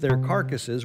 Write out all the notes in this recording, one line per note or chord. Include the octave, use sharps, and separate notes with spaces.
C3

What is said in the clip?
their carcasses